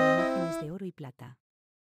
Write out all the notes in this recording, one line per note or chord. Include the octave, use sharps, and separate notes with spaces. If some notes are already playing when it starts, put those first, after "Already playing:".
Already playing: C4 D#5
E4